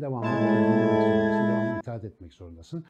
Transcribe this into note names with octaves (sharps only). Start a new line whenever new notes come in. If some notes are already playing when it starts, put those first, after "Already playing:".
A2 G#3 E4 A5 G#6